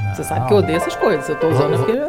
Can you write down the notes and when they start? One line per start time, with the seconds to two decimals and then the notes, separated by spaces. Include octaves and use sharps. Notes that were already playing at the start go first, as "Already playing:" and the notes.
Already playing: G5
0.63 F5
0.74 C5
0.81 D5
1.01 C5
1.41 B4
1.50 G4
1.60 A4
1.70 B4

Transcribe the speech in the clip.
Você sabe que eu odeio essas coisas. Eu tô usando é vo- porque.